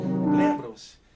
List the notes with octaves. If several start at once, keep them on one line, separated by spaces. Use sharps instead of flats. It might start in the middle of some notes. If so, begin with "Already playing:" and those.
Already playing: C3 D#3 F#3
D#4
D4